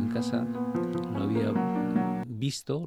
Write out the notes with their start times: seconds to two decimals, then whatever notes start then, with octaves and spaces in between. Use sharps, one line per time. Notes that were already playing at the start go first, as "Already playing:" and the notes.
Already playing: A#2
0.14 B3
0.34 A#2
0.54 B3
0.75 F3
0.94 F3
1.15 C#4
1.35 A#3
1.55 F#3
1.75 D4
1.96 F#3